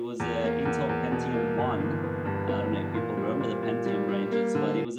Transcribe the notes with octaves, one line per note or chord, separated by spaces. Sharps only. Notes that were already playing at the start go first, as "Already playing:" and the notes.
E2
A#3
E2
E2
B2
A#3
G1
E3
B3
G2
B3
E3
A#2
G3
A#2
A#2
G3
G3
A#3
D3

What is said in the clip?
was a Intel Pentium One I don't know if people remember the Pentium ranges, but it was